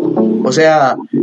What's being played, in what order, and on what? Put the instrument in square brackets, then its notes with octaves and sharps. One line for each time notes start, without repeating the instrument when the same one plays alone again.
[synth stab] F#3 A3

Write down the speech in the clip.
O sea,